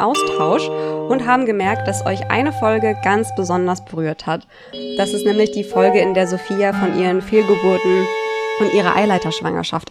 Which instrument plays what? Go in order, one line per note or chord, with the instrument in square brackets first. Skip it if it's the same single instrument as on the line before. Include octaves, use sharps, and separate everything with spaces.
[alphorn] D#3 [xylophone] G4 D6 F#7
[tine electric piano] G#2 C5 G6 [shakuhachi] G5
[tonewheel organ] B3 G#4 C#5
[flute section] A#4 F#5
[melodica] A4
[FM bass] G3 [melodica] G#4 F5 G5
[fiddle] A4 C#5